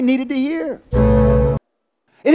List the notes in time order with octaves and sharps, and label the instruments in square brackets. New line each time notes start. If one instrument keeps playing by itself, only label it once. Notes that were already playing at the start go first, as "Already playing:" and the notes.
[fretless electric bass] B1 [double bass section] A2 C#3 A3 [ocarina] B4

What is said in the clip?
needed to hear. It